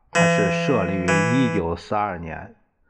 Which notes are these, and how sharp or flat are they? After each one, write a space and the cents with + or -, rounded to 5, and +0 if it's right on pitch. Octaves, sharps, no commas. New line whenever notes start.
E3 +45
E3 +5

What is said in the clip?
它是设立于1942年，